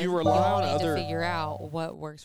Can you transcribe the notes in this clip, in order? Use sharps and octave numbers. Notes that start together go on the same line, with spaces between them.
G2 D5 F#5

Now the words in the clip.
you rely y'all on need other- to figure out what works.